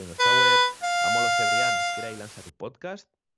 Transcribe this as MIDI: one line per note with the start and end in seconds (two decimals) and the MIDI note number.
0.20 0.66 71
0.84 2.19 77